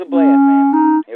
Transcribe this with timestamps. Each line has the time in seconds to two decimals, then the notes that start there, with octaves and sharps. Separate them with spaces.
0.08 C#4
0.73 D#4